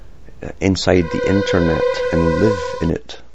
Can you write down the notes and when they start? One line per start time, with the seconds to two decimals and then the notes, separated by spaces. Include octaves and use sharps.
0.88 B4 C5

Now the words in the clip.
inside the internet and live in it.